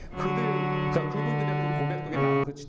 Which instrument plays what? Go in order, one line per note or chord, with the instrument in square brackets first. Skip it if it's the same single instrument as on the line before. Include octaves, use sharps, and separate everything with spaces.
[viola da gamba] D3 F#3
D3
C#3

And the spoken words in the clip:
그들 그러니까 그분들의 그 고백 속에 나온 그